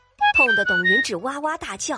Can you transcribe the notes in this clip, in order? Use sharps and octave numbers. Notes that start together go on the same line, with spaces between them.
G#5
E7
G6
F#6
A#6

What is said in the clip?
痛得董云芷哇哇大叫。